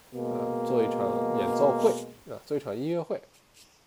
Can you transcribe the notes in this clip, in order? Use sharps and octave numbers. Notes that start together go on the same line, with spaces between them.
B2 G#3 A#3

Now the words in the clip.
呃，做一场演奏会啊，做一场音乐会。